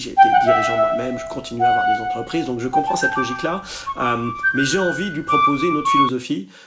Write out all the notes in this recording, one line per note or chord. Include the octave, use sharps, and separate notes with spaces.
G5
F#5
E5
F#5
G5
A5
G6
D6
C#6
D6
G6
F#6
D6
C#6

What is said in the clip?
J'ai été dirigeant moi-même, je continue à avoir des entreprises, donc je comprends cette logique-là. Euh, mais j'ai envie de lui proposer une autre philosophie,